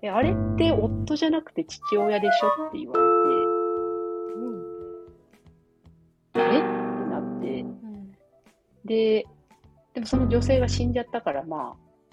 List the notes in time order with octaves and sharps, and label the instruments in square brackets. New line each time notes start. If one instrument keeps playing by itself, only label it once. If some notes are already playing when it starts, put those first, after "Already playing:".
[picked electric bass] G1 A2
[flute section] D6
F5
G#5
E5 F5 F#6
D5 B5 C#6 D#6
D#4
[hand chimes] F4 A4 E6
[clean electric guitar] B2 G3 G5 [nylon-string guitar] F#4 A#4
[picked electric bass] F#1 B3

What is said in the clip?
え、あれって夫じゃなくて父親でしょって言われて、うん。え？ってなって、うん。で、でもその女性が死んじゃったから、まあ、